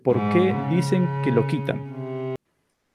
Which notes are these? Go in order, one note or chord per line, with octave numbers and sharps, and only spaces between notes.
G#2
C#3
C3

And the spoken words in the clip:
por qué dicen que lo quitan.